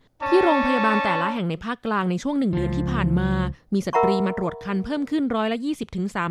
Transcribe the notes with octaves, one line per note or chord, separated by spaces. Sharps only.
C#4 D4 A5 C#6
C#2 F3
A#4 E5 F#5 A#5 B5 C#6